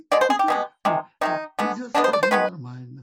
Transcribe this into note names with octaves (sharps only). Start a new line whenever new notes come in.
B2 G#3 D5
C5
G#4
G4
B2 G#3 B3
C3 D#3 G#3
C3 D#3 G#3 D#4
D3 G#3 B3
D3 G#3 B3 D4
C5
D5
C5
D#3 G#3 B3 B4